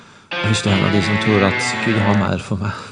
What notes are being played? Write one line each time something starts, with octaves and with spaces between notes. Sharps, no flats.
F3
E3
E3
A2
B2
B2
A2
A2
G2